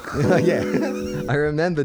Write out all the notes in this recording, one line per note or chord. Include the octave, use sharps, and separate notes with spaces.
G#3 B3 D4 F#4 B4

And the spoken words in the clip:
yeah. I remember.